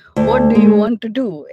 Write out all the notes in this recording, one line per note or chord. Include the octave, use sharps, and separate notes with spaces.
D2
G#3